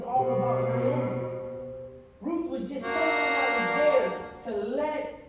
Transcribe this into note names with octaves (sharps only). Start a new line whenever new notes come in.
B2 G4 C5
A#3 D4 F#4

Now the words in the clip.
all about Naomi. Ruth was just someone that was there to let